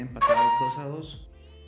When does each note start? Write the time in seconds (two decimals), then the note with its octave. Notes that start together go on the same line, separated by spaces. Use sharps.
0.21 C#6
0.28 D5
0.35 A#5